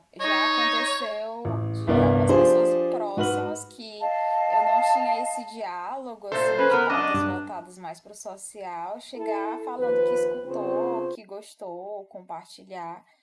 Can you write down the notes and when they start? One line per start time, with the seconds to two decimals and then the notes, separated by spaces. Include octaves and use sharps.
0.20 D#4 C#5
1.45 A1
1.87 G1 C2 G2 B3 A#4 D5
2.29 F3 D4 G4 G#4 C5
3.17 G#2 F#4 B4 F6 F#7
4.01 D#5 F5 A5
6.32 A#2 A3 A4 C5
6.59 C#4 B4
6.71 B3 A#4 B4
6.90 F#2 D4 D#5
7.14 G2
9.15 E4 A4
9.78 D#2 F3 B4
10.46 C#3 B3 C4 F4 C5